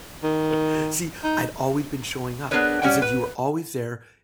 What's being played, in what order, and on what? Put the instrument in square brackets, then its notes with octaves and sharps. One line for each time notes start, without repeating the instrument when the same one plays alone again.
[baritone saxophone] D#3
D#4
[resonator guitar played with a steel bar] B3 D4 G#4 A#4 B4 C#5
G3 C#4 C5 C#5 F#5 G5
B4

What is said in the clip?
See, I'd always been showing up. He said, You were always there